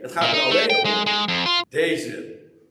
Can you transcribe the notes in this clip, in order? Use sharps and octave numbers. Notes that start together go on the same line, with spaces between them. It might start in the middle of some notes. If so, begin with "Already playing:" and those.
A#2
D#4
A3
G5
G#3
G#3
F2
F4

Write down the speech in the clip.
het gaat er alleen om. Deze